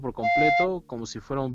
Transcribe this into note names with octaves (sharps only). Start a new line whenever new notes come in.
F5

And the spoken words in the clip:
por completo, como si fuera un